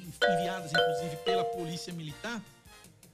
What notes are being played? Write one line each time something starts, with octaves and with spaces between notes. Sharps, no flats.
B4 D5 F5 F#6
B4 D5 F5 F#6
A#4 F5